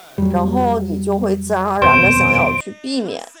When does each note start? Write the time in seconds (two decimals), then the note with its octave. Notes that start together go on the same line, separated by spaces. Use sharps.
0.18 F2 F#3 G3
1.82 D#1 F2 B2 C5 D7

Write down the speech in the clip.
然后你就会自然而然的想要去避免